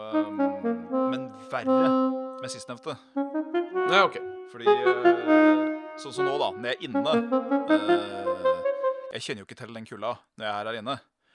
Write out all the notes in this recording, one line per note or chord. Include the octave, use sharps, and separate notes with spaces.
D#4
C#4
A#3
C4
C4
C#4
D#4
F4
F#4
G#4
F#4
F4
D#4
F#4
C#4
A#3
C4
C#4
D#4
F4
C5
C5
C#5
C5